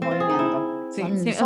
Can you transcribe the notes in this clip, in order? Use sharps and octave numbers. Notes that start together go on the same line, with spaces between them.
C4
F4
G#4
D#4
E4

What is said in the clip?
movimiento. Sí, son,